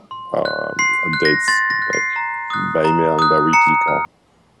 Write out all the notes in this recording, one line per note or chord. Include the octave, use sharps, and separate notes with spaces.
C6
F#6
C6 C7
F#6
A#6
C6 A6
A#6
F#6
C7
A#5
D#6 F#6
A#5
D#6 F#6
A#5 C#7
F6